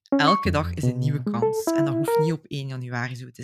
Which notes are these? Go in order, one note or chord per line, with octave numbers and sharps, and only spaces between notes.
C#4
C#6
F2
B2
G#3
A4
E4
A#4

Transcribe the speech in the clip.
Elke dag is een nieuwe kans en dat hoeft niet op 1 januari zo te